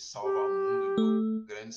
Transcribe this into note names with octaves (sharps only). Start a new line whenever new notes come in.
G4
A3